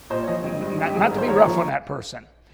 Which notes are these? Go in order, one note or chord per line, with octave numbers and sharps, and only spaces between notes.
A#2 C5 D#5
C#5
F3 C5 D#5
G#1
G2
G#1
G4
G#1 G#4
G#2 A#4
C5
D#2 A#4 C#5
F3